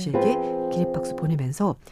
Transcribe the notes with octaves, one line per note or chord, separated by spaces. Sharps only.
F3 C4 F4 G#4 B4